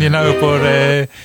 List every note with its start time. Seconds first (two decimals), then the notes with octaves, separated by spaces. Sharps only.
0.19 E3 C4 G4 D#5
0.53 B3 A#4 D5